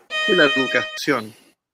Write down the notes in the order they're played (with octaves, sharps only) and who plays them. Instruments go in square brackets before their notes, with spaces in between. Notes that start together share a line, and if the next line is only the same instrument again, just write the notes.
[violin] D#5